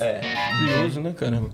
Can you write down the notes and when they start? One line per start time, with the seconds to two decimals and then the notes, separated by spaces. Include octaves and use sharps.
0.22 A#3 F#4
0.35 D4 F4 G#5 B5
0.49 A#5 E6
0.67 B4 C5 D5 B5